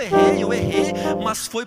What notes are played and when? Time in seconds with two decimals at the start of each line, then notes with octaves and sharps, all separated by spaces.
0.12 G2 F3 D#4 G4
0.73 G2 F3 D#4 G4
1.04 D#4 G4